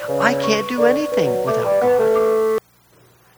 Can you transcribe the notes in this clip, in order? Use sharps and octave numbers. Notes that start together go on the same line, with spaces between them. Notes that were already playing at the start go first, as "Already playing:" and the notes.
Already playing: D5
C#3 B4
C#6
D3 D5
B4
F#3
A3 D6
G3
B3 B4
A3
D6